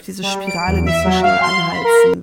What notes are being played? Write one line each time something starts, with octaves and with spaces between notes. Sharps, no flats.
G3
D7
E2
E5
F#3
F5
C6
B5
A#4